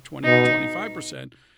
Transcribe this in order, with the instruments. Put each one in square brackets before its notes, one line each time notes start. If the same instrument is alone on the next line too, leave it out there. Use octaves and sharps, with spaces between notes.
[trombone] B2 [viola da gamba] D#4